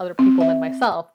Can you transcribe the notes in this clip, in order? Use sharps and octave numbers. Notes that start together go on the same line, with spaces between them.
C4
E5